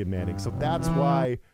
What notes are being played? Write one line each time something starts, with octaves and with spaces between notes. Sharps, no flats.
G2
F1
E3